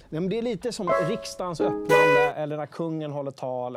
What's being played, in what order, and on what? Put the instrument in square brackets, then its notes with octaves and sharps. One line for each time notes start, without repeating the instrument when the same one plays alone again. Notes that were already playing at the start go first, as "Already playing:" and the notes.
[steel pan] C#5 E5 C6
D#4 G#4
[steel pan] G#4 D5 [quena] B4